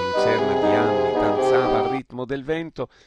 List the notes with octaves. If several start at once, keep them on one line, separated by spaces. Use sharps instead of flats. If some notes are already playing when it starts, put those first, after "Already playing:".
Already playing: B4
G3 B3 D#4
C3 G#4
G3 B3 D#4
C3
G3 B3 D#4
C3 G4
G3 B3 D#4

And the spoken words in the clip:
lucerna di Ammi danzava al ritmo del vento,